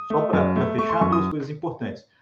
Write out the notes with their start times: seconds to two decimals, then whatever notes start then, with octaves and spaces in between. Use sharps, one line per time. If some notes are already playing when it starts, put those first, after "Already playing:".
Already playing: D#6
0.10 A3
0.33 F#2
0.56 A3
0.78 A3 C#6
0.89 C6
1.01 F#2 C#6
1.12 D#6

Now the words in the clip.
Só para fechar, duas coisas importantes.